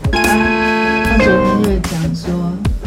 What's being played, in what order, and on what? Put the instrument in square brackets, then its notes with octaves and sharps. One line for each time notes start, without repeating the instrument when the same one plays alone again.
[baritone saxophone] A3 [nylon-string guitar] F4 G#5 [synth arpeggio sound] G#6 D#7
[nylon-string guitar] F#2 B2 D#4 [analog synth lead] C5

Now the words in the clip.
他他昨天就讲说，